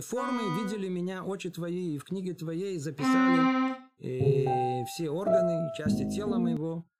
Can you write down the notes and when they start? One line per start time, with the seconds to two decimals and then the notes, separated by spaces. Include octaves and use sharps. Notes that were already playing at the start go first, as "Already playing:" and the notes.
0.16 B3
3.00 C4
4.20 C#3
4.46 G5
5.27 E5
5.86 G#1
6.26 A#3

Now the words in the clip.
формы, видели меня очи твои, и в книге твоей записали э, все органы, части тела моего,